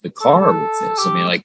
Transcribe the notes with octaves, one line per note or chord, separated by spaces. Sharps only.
A4
A4
G4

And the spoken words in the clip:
the car with this. I mean, like,